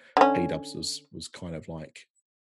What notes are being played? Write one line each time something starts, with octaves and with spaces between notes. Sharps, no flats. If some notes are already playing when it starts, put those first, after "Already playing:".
D3 C#4